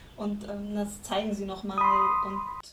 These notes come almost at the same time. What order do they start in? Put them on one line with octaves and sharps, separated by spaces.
D#6 B5 C6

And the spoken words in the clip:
und ähm, das zeigen sie nochmal und